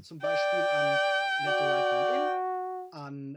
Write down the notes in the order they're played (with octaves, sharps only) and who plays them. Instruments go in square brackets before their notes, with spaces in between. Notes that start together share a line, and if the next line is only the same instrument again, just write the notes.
[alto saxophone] D5 [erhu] G5
[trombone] F#4 [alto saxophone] D5